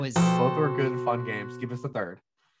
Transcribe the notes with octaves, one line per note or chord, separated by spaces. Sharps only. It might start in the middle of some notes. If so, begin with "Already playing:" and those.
B2 F3 F#4 A4 C5 G5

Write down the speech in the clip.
Was, Both were good, fun games. Give us the third.